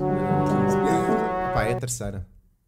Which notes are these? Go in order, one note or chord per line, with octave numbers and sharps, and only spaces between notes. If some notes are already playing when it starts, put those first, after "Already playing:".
Already playing: D2 F#3
G3
D2
G3
G3
E3
A3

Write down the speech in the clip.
Eh, Portanto, yeah, yeah, claro. epá, é a terceira.